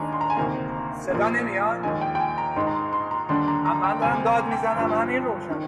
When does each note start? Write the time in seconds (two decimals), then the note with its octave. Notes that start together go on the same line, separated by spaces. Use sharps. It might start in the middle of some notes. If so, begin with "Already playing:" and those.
Already playing: D#2 D#3 G#3 D4 G#5 A#5
0.13 C6
0.21 A#5
0.30 G#5
0.37 D2 C3 D#3 A#3 A#5
1.10 A#1 A#2 F3 A#3
1.83 D#2 D#3 G#3 G#5
2.01 G5
2.15 G5
2.20 G#5
2.38 A#5
2.56 G#2 D#3 G#3 D#4 C6
2.67 A#5
2.75 C6
2.93 C6
3.11 A#5
3.29 D#2 D3 G3 D4 C6
3.48 A#5
3.66 A#5
3.84 G5
4.02 D2 C3 G3 G#5
4.27 A#5
4.51 G5
4.76 G1 G2 F3
5.50 D#3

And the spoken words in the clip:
صدا نمیاد؟ هم من دارم داد می‌زنم همین روشنه.